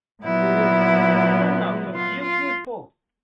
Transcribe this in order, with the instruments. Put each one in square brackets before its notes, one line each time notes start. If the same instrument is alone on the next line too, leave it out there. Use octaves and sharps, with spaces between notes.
[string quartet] A#2 F#3 B3 E4
F4
F4